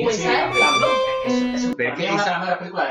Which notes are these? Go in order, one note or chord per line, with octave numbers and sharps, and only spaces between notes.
F#4
D6
C5
B3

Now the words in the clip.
En plan, peliculón. eh, Eso, eso Pero para es mí que es una de las mejores películas de